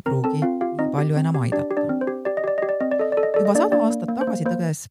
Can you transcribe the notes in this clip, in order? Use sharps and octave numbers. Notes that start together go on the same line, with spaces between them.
C4 A#4 A#5
C4 A4 A5
C4 F4 F5
F4 G4 F5
C4 D#4 D#5
G4
C4
G4
D4 G4 D5
G4
D4 D5
C4
C5
G4
G4 D5
D#5
G4 D5
G4 D#5
D5
C4 D#5
D5
A4 D#5
A4 D5
D#5
A4 D5
D#5
A#3 D4 D5
A#3 D4 D5
A#3
A#3
C5
A#3
A#3 C5